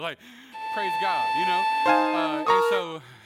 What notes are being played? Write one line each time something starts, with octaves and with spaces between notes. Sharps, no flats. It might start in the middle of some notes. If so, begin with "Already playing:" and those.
A5
D#4 C5 F5 G#5
A#4 A#5 C#6 D#6